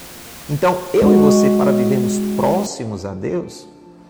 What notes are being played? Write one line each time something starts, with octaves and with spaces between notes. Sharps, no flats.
G#3 F#4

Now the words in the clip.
Então, eu e você, para vivermos próximos a Deus,